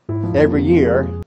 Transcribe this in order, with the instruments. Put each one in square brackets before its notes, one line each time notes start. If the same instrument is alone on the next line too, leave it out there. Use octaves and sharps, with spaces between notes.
[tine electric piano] G#2 [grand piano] E4
[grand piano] F3
[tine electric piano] F2
[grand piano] A#3
[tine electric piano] F2 [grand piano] C3
[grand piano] F3
G#3
G#4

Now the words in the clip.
every year